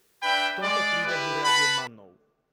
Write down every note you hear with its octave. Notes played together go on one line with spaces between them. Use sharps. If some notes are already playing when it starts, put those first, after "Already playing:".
D4 B4 E5 G5 B5
G#3 D5
E4 G4 B4
B4 F#5 A5 B5